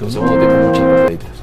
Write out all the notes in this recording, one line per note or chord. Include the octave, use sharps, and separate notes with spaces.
E3 A#3 C4 C5
C4 C5